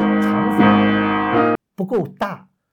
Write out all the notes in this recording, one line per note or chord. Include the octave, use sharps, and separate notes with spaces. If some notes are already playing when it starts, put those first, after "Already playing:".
Already playing: G#1 G#2 D#3
G#1 G#2 D#3
A#2 A#3 D#4